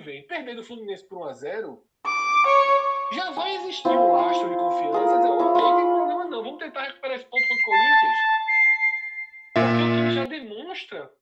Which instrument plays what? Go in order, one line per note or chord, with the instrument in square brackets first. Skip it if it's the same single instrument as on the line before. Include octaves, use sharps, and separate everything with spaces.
[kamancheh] D6
C#5
[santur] G#5
C4 E4 F4
C6
F4 G#4 A#4
E4 C#5 A#5
F4 B5
[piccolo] C7
A5
A5
C7
[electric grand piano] A#2 F4 E5